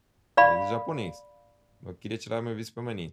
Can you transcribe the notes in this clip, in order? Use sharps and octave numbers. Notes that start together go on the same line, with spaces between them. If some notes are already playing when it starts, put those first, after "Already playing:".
D5 F5 B5